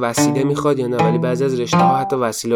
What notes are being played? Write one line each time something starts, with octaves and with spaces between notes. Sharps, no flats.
D3
E3
F3
G3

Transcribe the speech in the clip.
وسیله می‌خواد یا نه ولی بعضی از رشته ها حتی وسیله